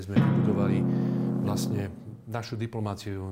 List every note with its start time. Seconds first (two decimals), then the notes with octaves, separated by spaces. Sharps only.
0.16 C3 F3 G#3 A#3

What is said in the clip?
sme vybudovali vlastne našu diplomáciu